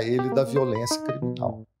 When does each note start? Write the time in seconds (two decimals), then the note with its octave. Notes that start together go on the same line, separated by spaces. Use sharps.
0.19 G4
0.32 A#3
0.56 C5
0.75 B5
0.91 D#4
1.09 D#5
1.22 B2
1.49 A2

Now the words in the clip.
ele da violência criminal.